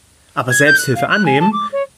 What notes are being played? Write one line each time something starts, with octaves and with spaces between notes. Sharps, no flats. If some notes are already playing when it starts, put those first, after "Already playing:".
G#6
G6
F#6
F5
F#6
G#5
A5
D6
C#5